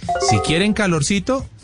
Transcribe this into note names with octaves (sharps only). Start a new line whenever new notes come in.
F5
C5
G4
F#5
A4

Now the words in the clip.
si quieren calorcito,